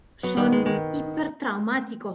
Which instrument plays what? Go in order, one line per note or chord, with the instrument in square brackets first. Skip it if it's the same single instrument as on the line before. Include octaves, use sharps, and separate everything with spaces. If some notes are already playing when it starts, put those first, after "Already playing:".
[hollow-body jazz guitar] F#3 [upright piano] B3
[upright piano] D#3 [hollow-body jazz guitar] G3
[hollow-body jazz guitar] G#3 [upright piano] B3
[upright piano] D#3 [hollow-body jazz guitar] G#3